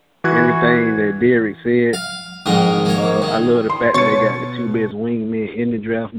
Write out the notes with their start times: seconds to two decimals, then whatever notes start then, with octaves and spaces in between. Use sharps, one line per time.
0.24 E3 F#4 F#6 G#6
1.93 F5
2.46 F2 G#2 D#3 A#4
2.85 A#3 C#5
3.22 D#3
3.70 C6
3.94 B2 C#5 A6 C#7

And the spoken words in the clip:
everything that Derek said. Uh, I love the fact that they got the two best wingmen in the draft.